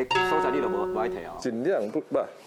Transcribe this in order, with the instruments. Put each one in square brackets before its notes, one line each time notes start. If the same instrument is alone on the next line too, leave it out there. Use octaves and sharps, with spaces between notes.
[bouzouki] F#3 A#5